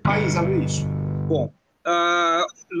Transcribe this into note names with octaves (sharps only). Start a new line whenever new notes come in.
G1 B2